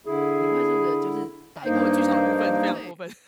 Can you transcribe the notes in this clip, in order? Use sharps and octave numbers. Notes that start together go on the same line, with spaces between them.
D3 E4 G#4
G2 A#3 D#4 C5